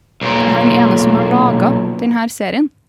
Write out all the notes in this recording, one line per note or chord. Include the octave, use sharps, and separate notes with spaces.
B1 A#2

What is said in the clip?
han ene som har laga denne serien,